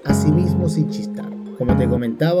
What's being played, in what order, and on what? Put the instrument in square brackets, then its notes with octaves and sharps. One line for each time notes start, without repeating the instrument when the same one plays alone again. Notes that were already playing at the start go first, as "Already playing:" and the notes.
[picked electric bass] F#2 C#3 G#3
F2 C#3 G#3